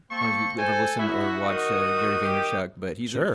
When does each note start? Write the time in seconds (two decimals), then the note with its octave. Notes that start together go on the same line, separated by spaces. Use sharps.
0.10 A#3 C4 A4 C#6
0.57 A4 C5 G#5
0.99 E4 F#4 E5
1.49 D#3 D#6
2.23 G4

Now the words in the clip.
I don't know if you ever listen or watch uh, Gary Vaynerchuk, but he's Sure.